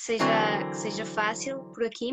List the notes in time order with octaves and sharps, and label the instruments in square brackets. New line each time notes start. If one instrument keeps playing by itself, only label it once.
[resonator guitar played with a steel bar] D3 E3 F#3 C4 E4 A#4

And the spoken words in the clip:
seja, que seja fácil por aqui,